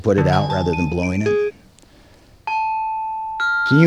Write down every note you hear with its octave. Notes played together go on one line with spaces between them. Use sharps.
D3
G#5
A5
D#7
D7
G#4
A5
F6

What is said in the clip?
put it out rather than blowing it? Can you